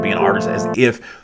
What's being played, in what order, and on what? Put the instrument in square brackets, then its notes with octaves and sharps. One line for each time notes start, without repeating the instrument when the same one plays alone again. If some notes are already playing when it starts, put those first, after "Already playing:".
Already playing: [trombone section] A#2 F3 A3
G4